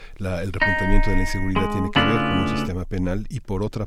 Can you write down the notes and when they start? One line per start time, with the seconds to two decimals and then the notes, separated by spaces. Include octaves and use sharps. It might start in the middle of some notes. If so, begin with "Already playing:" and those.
0.62 D#4
1.56 G#3
1.96 C#3 A3 B3 D4 E4 F4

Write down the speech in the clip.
el repuntamiento de la inseguridad tiene que ver con un sistema penal y por otra